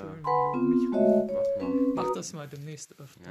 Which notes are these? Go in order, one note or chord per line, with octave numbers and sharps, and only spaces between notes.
B4 F#5 G#5 B5 C6
B3 C4 F4
G#3 A3 F#4 C#5 D#5 E5
C#5
C4 C#4 B4
F#4 B4 A#5 D#6